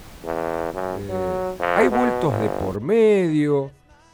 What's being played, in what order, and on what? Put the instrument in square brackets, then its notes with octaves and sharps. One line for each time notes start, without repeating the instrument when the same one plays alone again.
[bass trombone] E2
F#2
F#3
F2
B2
G1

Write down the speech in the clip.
Eh, hay vueltos de por medio,